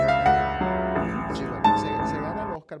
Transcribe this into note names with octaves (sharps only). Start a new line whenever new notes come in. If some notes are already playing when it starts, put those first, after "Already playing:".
Already playing: C#2 C#3 E5
F5
C#2 F#5
F#3
A1
A1
G#2 A5
A1